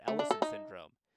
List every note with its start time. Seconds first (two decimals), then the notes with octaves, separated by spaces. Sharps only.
0.08 A3
0.19 D4
0.31 A4
0.42 D#4